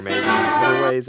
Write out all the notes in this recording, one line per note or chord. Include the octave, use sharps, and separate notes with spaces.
B3 E4
G#2 F#4
D4
F4 G4 D5